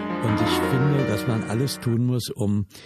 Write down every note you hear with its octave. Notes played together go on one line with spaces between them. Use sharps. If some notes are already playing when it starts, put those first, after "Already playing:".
Already playing: F#2 G#3 D4
F3
F2 D#4
F4
F2
F#4
F#3 A#4
D#3
D5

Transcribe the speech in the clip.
Und ich finde, dass man alles tun muss, um